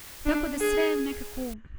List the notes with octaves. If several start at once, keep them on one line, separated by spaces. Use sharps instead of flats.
D4
G#4